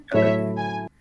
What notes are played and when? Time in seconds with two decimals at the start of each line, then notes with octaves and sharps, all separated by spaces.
0.14 A2 F#3 A3 E4 C#5 E5
0.57 G#5